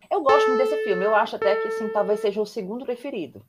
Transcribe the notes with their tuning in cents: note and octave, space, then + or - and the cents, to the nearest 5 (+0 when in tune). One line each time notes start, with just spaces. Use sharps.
A4 -15
A4 +20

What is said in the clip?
Eu gosto muito desse filme, eu acho até que, assim, talvez seja o segundo preferido.